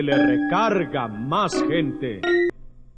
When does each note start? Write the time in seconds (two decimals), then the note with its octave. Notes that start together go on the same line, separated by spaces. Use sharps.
0.12 D4 G5 G#6
1.52 C#4 D#4 F#4
2.23 F4 A#6 B6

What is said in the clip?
le recarga más gente.